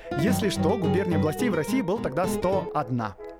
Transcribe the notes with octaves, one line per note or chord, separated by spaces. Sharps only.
F4
E4
G2 D#3 F#3 D#4
E4
G2 D#3 F#3
G4
G2 D#3 F#3 G#4
A4
G2 D#3 F#3 B4
F#4
B2 G#3 G#4
A#4
B2 G#3
B2 G#3
B2 G#3 A4
G#4
A#4
D3 F3 A4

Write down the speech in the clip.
Если что, губерния областей в России был тогда 101.